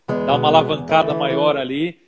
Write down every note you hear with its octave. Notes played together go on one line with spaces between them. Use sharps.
E2 G#3 B3
B2
B2
E2
E3 A3
E3
E3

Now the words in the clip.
dar uma alavancada maior ali.